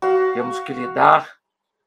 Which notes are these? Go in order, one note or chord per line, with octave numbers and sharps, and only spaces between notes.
F#4 F5